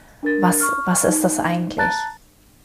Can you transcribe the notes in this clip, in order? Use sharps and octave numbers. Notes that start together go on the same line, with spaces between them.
D4 A#4 A6
C#6 F6
D#4
A5 A#5 F#6 A6